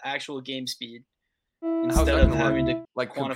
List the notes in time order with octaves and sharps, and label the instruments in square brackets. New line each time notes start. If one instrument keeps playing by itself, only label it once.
[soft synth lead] E4
[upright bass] C#2
D2 C#3